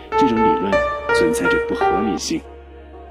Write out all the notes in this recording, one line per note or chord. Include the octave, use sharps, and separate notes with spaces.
A4
A4
D5
A#4
A#4
G4